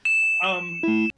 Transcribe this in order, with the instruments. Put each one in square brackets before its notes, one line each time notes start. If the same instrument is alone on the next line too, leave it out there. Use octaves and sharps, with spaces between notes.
[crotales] E7
[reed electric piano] A3 E4